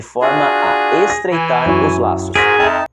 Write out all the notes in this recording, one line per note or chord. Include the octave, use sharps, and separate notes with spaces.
D4 F4 F#4 G#4
A#6
E3 G#5
F#2 E4 C#6
G#2 F#4 G#4 A#4 C5 A#6 B6 D7
F2 D#4 E5 G5 A5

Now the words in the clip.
forma a estreitar os laços.